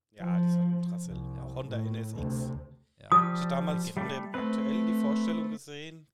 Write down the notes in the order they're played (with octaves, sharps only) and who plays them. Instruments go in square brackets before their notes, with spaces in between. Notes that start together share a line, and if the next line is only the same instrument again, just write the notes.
[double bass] F3
C2
A2
D2 C3
[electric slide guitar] F3 G3 [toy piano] D#6
[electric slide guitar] G3 A3
[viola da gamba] A3 [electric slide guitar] C4 B4